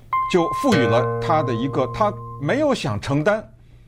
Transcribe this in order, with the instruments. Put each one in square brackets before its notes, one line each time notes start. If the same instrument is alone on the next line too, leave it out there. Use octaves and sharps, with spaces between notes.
[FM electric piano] C6
[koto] A#2